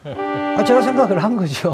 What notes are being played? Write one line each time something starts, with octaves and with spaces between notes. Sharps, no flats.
D4 G4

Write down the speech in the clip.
아, 제가 생각을 한 거죠.